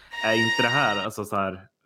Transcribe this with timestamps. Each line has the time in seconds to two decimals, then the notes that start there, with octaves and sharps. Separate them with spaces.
0.17 A#5 A#6